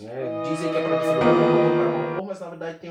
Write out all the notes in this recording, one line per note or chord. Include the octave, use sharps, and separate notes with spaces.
E3 D#5
D#3 A#3 B3 F4 G#4 C5